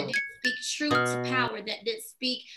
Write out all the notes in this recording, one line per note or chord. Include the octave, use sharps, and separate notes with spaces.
G#6 C#7
A6
B2 D#6 F6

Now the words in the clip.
that didn't speak truth to power, that didn't speak